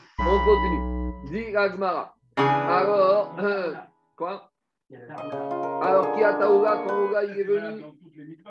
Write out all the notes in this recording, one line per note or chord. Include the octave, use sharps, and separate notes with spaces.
B1 B5
C#3 E3 B3 D4 G#4
D#5
C#3
F4
A#4
D3
G#4
D4
A#3
C#5
B4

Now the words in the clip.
On continue. Dit Agmara. Alors, euh, quoi? Alors, Kiataoula, quand Oula il est venu,